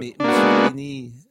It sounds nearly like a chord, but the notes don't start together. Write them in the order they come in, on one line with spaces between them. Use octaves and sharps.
D4 A#3 F#4 B3 G#3